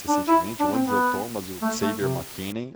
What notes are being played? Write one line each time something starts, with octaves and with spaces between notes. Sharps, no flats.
D4
E4
D4
C4
B3
A3
A3
C3